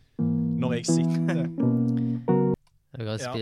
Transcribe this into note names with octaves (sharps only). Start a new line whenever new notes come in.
G#2 E3 A#3
E3 B3 E4
B2 A#3 C#4
C#3 F#3 B3 F#4 A#4